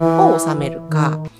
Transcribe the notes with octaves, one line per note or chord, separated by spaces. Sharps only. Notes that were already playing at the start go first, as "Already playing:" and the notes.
Already playing: E3
D#3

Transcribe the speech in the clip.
を納めるか、